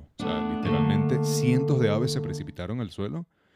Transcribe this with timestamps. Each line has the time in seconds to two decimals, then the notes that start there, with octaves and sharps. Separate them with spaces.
0.19 A3 B3 D4
0.63 D3 A3 A#3